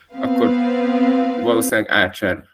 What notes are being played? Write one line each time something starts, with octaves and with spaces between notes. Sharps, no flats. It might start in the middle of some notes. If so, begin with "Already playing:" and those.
B3 C4 B4 F5